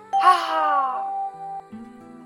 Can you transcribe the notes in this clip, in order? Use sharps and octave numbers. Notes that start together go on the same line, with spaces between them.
G5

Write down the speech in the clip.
哈哈！